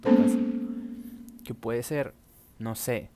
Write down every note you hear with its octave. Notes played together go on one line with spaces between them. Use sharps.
G#3 A#3 B3 C#4 A4 C5